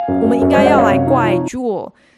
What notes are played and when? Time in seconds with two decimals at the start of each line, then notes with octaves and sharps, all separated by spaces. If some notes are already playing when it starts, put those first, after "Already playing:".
Already playing: F5 G#5
0.08 F#2
0.24 F#2
0.42 F#2
0.53 G#3 C5 D#5
0.66 D#5 F#5
0.74 F#2 C#5 F5
0.91 C3
1.07 D#4
1.23 F3